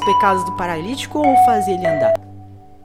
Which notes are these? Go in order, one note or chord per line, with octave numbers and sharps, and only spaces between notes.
B5
F#5
E5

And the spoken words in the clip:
pecados do paralítico ou fazer ele andar?